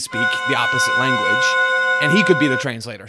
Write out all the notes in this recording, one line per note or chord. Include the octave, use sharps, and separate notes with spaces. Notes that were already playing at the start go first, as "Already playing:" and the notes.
C5 F#5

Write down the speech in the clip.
speak the opposite language, and he could be the translator.